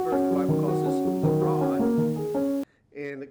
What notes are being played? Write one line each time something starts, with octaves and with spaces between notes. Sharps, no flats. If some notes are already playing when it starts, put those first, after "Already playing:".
Already playing: F#4
C#4
F#3
D#3
F#4
C#4
F#3
D#3
F#4
C#4
A#3
D#3
G#4
C#4